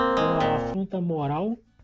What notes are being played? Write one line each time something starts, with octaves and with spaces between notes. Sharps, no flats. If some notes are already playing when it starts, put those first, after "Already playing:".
Already playing: A#3 C4
G#3
A#2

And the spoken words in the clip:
com a afronta moral